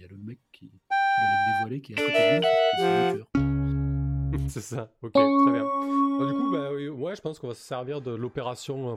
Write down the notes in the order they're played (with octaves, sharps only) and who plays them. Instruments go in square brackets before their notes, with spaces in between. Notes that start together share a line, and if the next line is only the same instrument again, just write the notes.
[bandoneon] G5
[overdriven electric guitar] D4 [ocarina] A4
[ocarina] A#4 [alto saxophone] E5
[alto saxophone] E5 [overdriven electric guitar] F#5
[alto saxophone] F3 [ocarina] G4
[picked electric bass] C#2 C#3 C#4
[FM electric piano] C#4 C#6